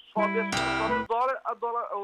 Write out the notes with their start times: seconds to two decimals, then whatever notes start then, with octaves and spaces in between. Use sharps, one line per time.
0.16 G3 E4
0.52 C2 E4 G5 F6
0.88 A2 B4